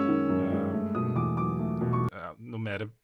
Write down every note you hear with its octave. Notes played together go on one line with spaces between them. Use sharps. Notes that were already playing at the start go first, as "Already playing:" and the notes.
Already playing: F#2 G#3 C#4 E6
D#3
F#2
G#3
A3
B2 D#6
E2 D6
F#3 D6
A3
B2
C#6